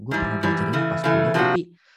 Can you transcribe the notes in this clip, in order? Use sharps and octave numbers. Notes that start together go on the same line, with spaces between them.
G#2 E3 G3
G#2 E3 G3
C#3 E3 A3
C#3 E3 A3
C3 F3 A#3 D4 F#4